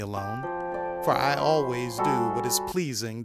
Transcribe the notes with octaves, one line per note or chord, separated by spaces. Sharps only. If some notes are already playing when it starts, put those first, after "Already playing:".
G4
F3
A4 D5
C#4
C5 B5
G3 F#4 G#4 A4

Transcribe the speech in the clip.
alone, for I always do what is pleasing